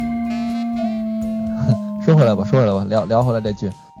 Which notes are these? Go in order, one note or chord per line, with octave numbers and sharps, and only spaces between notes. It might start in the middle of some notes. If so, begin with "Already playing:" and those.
Already playing: A#3
A3
G#3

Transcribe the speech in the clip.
说回来吧，说回来吧，聊聊回来这剧，